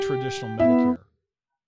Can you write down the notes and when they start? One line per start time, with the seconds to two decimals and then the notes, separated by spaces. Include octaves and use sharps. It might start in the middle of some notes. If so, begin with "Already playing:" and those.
Already playing: G4 G5
0.59 B3 E4 E5